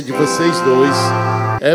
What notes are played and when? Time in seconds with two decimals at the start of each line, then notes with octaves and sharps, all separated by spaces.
0.10 E3 F3 G3 C4
0.43 F3
0.86 A2 G4